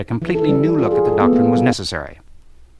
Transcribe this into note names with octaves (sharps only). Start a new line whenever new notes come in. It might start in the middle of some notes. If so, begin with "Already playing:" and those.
E3
A4
G3
G3
F4
G#4
A4
B3
A#3
G3